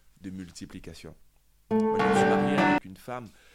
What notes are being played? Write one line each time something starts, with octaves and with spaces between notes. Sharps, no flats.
A3
C2
D3 G3 G4
E3 F#3 D4